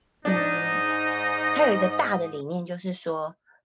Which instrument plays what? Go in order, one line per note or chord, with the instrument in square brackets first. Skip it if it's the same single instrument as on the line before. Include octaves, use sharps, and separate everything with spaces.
[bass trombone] G#2 [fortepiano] D4 [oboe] D#4 [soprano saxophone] D#5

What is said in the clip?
嗯，它有一个大的理念，就是说，